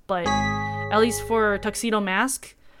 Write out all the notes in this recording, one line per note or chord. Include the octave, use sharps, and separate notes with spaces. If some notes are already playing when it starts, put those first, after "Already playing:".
G#1 G#4 C#5 B6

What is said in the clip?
But at least for Tuxedo Mask,